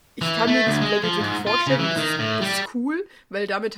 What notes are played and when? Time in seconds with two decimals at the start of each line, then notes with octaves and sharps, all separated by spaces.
0.22 E3
0.47 A3
0.67 D2
0.81 G#3
1.04 F3
1.21 G#2
1.47 F4
1.67 C#3
1.79 E3
1.97 D#3
2.19 A2
2.42 G3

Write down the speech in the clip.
Ich kann mir diesen Planet wirklich vorstellen und das ist das ist cool, weil damit